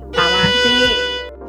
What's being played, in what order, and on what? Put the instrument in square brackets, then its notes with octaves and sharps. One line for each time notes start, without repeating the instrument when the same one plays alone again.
[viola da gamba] B4